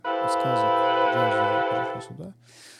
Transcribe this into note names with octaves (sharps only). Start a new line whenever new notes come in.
E4 G4 A4 B4 C5 F5